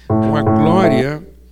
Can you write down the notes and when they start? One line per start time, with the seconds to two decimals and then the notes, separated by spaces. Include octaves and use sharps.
0.10 A2
0.46 A2
0.83 A3 E5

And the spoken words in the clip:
com a glória